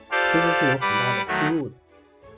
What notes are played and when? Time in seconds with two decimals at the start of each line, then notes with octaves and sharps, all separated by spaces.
0.11 F4 G4 A4 C5 D5 F5
0.81 G3 B4 F#5 D6
1.28 D#3 F#3 A3 F#4